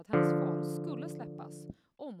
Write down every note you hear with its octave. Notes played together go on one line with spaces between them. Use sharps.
D3 F3